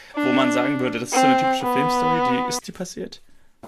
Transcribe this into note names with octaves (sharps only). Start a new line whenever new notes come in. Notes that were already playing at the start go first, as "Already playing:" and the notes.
D4
C4
B3